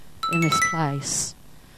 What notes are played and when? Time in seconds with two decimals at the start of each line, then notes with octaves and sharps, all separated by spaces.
0.23 E6
0.33 E7
0.42 C#7
0.52 E6
0.62 B6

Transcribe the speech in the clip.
in this place.